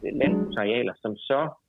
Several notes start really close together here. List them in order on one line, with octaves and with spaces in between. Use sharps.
D4 F#3 G#3